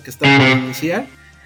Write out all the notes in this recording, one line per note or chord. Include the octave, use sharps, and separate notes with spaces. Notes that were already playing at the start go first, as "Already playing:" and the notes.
C#3
C3